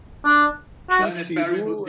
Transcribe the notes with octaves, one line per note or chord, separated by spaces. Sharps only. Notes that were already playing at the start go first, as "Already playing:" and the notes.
D4
F#4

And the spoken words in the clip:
tinha Planet sido...